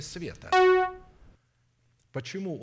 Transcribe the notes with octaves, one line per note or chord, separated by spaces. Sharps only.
F#4